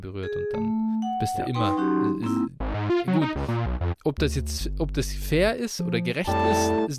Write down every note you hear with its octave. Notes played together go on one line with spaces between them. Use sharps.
G#4
A3
F#5
D#4 B4 G5 C6
F#3 C#4 D#4 F#4 G4 C6
A#3 C4 D#4 E4
G#1
G#2
F4
F#3
D#4
C#2
A#2
B1
F2
D2
G1
F3
F2 A2 G3 A5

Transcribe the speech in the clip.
berührt und dann bist Ja. du immer. Ist, gut, ob das jetzt, ob das fair ist oder gerecht ist, ist